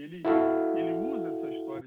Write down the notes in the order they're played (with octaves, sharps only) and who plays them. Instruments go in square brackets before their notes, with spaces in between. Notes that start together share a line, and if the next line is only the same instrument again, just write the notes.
[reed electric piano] E4 F#4 A4 F5